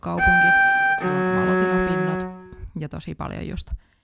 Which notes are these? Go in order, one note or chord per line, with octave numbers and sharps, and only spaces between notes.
G5
F#3